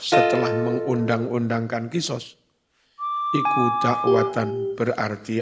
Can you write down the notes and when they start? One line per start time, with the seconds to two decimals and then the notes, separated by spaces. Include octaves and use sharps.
0.12 F4 A4 D#5
2.99 D6
3.45 G#5
4.07 G4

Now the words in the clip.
setelah mengundang-undangkan kisos iku dakwatan berarti